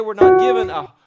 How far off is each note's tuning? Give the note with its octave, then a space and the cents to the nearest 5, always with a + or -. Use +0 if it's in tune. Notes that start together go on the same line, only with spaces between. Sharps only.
F#4 +15